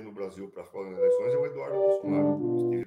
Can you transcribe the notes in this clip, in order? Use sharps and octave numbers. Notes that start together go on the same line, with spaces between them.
B4
G4 A#4 D5
G#2 D3 G3 D4
B2 F4